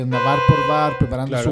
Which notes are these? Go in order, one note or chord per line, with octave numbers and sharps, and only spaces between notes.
B4 C5